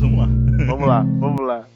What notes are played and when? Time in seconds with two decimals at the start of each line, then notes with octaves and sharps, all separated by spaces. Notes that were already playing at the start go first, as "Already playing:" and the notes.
Already playing: B1 B2 A3
0.85 C3 E3 G#3 C4